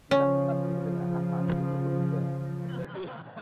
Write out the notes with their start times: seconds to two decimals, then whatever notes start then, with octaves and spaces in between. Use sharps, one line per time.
0.11 C#3 F3 C#4